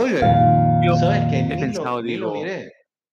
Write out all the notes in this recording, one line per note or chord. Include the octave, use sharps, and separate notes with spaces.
F2 A#2 D#3 F5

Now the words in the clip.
Oye, Yo- ¿sabes que ni, pensado, lo, ni lo digo, miré?